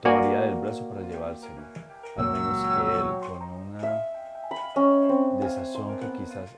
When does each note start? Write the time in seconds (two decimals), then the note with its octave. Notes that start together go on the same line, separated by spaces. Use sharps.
0.05 A#3 F#4 D5 G#5
2.18 C#2 A#2 F#3 A#3 E6
3.83 E5
4.51 B5
4.76 C#4
5.09 C4
5.42 G#5
5.75 C6
6.01 B3